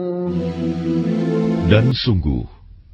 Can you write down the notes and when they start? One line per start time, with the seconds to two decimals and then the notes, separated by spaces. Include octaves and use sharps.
0.23 F2 E3 B3 E4
0.98 E3 A3 C4 F4 A4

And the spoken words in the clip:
Dan sungguh,